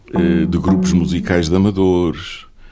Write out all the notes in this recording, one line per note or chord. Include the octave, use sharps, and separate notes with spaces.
F#3
F3
F#3
A3
F#3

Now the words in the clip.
de grupos musicais de amadores,